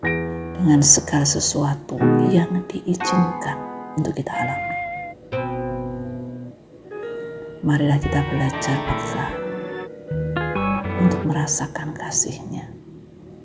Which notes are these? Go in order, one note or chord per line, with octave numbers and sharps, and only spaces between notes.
E2 A#6 D7
B2 D#3 G#3 B3
G#3 B3 F#4 G#4 C5 A5 C#7 D#7
F5
B2 C4
E2 F#4 G5 A#5 B5
A3 D4 D#5
A#1 D3 G3 B3 E4 E6
F#3 C4 D4 A6
D#2 D#3
F4 G#4
G1 G3 G#5 C#6 E6
F#2 E3 B3 A4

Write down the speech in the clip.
dengan segala sesuatu yang diizinkan untuk kita alami. Marilah kita belajar peka untuk merasakan kasihnya.